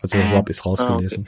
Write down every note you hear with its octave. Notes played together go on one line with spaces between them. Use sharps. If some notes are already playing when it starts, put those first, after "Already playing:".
G#2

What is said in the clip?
Also so hab ich's rausgelesen.